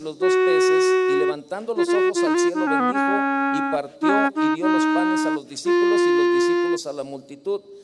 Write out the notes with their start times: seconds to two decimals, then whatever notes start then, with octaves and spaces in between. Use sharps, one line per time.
0.20 F#4
1.76 F4
1.87 F4
1.95 F#4
2.15 F4
2.27 D#4
2.34 F4
2.54 D#4
2.67 C#4
2.80 B3
2.93 C#4
4.01 D#4
4.09 C#4
4.36 D#4
4.62 D#4
5.65 F4